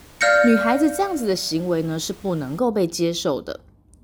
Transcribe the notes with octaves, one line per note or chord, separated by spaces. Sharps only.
D5 F5 F6 G6 A#6 C#7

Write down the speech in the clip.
女孩子这样子的行为呢是不能够被接受的。